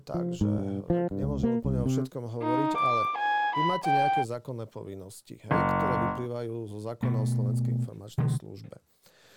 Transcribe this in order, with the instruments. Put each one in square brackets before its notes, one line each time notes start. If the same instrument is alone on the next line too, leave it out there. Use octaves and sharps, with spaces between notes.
[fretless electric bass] F3
G#2
G2
F3
G2
C#2
A#3
C2
C3
[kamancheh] D#4
D6
G#5
B5
G5
[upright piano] F#1
[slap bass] B2 A3
B2 D3 E3 G#3